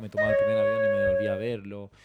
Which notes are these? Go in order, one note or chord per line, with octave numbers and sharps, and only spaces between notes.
D#5
C#5